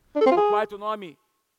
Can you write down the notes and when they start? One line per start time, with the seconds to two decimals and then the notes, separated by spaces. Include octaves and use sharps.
0.16 D4
0.21 A4
0.26 C4
0.31 F4
0.37 G#4